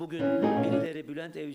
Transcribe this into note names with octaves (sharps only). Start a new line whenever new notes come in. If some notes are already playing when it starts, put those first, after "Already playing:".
E3 C4 C#4
G3 A3 C4 D#4 G4 G#4
B2 C#4 F4
A3 C#4 D4